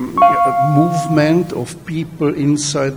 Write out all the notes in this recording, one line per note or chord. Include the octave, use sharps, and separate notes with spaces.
F5 C#6